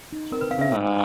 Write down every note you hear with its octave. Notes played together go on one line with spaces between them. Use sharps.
D#4
C4 A#4
B4
C4 F5
E5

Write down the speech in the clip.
ఉమ్, ఆ,